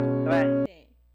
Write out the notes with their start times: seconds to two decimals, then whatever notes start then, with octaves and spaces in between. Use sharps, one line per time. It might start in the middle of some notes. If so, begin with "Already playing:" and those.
Already playing: B2 G#3 C#4
0.31 C#4